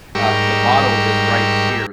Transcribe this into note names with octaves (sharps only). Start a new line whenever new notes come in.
G#2 G3 G4 A#4 C#6 E6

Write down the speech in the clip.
Uh, the bottle is right here.